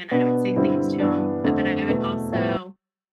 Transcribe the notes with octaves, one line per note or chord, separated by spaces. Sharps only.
B2 B3 D4
G2 D3 G3 C4 E4
G2 E3 B3 D4
F2 D3 A3 C4
E2 B2 A3
A2 F3 B3